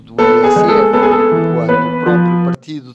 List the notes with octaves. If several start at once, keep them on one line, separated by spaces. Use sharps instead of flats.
B3 A4
G#4
G#3
A4
B3 A4
G#4
A4
E3
B3 B4
F3